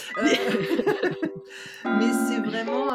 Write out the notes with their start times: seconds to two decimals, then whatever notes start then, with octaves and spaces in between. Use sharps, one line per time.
0.11 D#6 B6
0.36 G4 B4
1.84 A3 A#3 C#4 F4 G5 F6
2.66 G#4 C#5 A5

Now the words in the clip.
Euh, mais c'est vraiment.